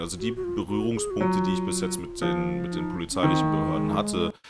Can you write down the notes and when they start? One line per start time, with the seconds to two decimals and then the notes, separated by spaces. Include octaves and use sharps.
0.19 F#4
0.36 F#4
0.44 F4
0.69 F#4
0.95 G#4
1.11 F#4
1.20 F#3 F4
2.22 F3
2.72 D#4
3.12 C#4
3.22 D#3 C4
3.42 A#3
3.48 G#3
3.73 G#3